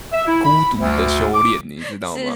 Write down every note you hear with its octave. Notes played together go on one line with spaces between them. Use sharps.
E5
E4
B5
D2
D6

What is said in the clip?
孤独的修炼，你知道吗？